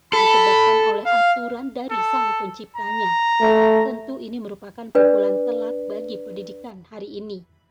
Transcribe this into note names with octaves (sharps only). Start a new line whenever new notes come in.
A4 B5
F5
A4
A#5
A3
D4 B4 D5